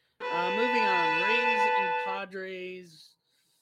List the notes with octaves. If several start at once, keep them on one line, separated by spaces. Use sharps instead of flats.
B4 A5